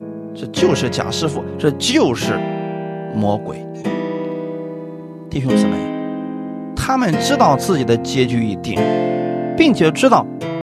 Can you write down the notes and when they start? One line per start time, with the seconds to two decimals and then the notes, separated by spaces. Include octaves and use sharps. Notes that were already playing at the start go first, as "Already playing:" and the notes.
Already playing: A2 E3 G#3
0.56 F#2 C#3 F3 G#3 C#4
2.21 E3 G3 A#3
3.84 E3 G3 B3 D#4
5.48 E3 G#3 C4 D#4
7.12 F2 C3 F3 A#3
8.76 C3 F3 A3 D4 F4
10.41 C#3 E3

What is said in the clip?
这就是假师傅，这就是魔鬼。弟兄姊妹，他们知道自己的结局已定，并且知道